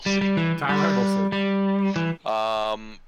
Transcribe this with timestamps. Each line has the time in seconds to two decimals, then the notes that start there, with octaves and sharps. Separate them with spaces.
0.06 G3
0.21 G3
0.37 E3
0.69 G3
1.32 G3
1.96 E3